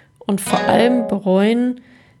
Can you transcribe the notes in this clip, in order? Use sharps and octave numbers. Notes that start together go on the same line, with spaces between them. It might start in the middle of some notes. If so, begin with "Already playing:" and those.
F#3 G#3 B3 G#4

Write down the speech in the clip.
und vor allem bereuen,